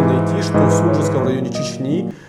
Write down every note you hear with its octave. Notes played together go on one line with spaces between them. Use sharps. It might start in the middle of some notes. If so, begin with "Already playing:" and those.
Already playing: G#2 E3
G#2 E3 D#5
B4
C#5
B4
A#2 F#3 C#5
D#5
A#2 F#3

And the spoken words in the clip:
найти, что в Сунжинском районе Чечни